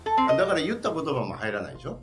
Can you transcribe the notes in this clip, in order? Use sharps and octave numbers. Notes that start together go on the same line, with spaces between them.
A4
C4
D#5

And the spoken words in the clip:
だから言った言葉も入らないでしょ。